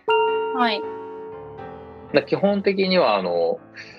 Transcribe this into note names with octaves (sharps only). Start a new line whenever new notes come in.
A4 A#5 F6 F7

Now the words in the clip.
はい。だ基本的にはあの、